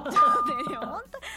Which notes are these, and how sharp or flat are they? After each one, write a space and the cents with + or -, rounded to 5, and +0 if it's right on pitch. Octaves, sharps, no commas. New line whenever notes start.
D6 +45